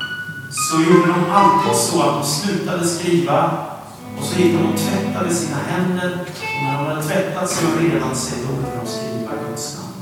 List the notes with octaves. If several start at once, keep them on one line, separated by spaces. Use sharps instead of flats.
F#6
D#6
C5
B5
A#2
G#2 B3
A4
D#2
C#2
B3
A3
D3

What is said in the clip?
så gjorde de alltid så att de slutade skriva och så gick de och tvättade sina händer. Och när de hade tvättat sig och renat sig, då kunde de skriva Guds namn.